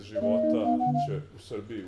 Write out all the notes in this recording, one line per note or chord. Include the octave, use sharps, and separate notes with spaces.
D5
A#3 D#5
D#4
B3 F5
F#5
D3
F5